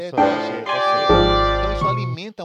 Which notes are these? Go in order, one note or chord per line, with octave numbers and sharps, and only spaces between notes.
A2 F3 D4 B4 G5
F4 G4 D5 G#5 C6
G#1 G#2 F3 G#4
B2 C#6